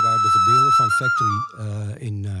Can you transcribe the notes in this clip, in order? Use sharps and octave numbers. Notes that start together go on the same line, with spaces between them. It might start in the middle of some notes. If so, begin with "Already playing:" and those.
Already playing: E6
F6
F6
D#6
D6